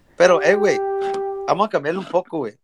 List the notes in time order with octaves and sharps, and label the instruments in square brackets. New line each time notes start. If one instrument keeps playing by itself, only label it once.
[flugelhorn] G4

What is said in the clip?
pero, eh, güey, vamos a cambiarle un poco, güey.